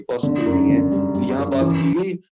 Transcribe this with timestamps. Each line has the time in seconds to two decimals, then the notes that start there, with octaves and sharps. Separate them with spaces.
0.23 D3
0.46 F#2
0.70 D3
0.91 G3
1.15 G3
1.38 F#2
1.60 E3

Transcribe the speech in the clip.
पॉसिबल नहीं है। तो यहाँ बात की गई